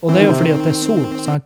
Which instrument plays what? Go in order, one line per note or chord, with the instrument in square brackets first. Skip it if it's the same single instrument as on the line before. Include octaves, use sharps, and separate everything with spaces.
[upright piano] E3 [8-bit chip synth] C4
[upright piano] D#3
C3
D#3